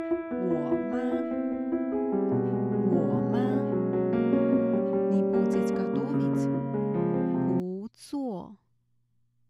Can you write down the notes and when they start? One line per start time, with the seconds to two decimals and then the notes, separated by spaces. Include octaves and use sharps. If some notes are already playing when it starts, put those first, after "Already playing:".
Already playing: E4
0.11 E4
0.31 B3
0.51 E4
0.71 E4
0.91 B3
1.11 E4
1.31 C4
1.52 C4
1.72 E4
1.92 G#4
2.12 G3
2.32 B2
2.52 G#3
2.72 G#3
2.92 C#4
3.12 B2
3.32 G#3
3.53 C#4
3.72 F#3
3.93 F#3
4.13 A#3
4.33 C#4
4.52 C#4
4.73 G3
4.93 G3
5.13 G3
5.33 A#3
5.53 A#3
5.73 A#3
5.93 C#3
6.14 C#3
6.33 C#3
6.54 C#3
6.74 G#3
6.94 F3
7.14 C4
7.34 C3